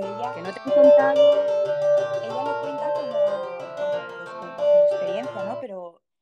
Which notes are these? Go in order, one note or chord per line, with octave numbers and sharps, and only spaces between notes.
A#2 A4
A#4
A3
G4
G3 F4
A4
C3 A#4
D5
G3 A#4
A4
D3 G4
G4
A#2 G4
G4
A3 A4
A#4
D3 A4
C5
D3 C5
D5
F3 C5
G4
D3 E4
D4
F3 A#3
A#3
A3 C4
C4
D3 D4
D3 G4
G4
A#2 F4
E4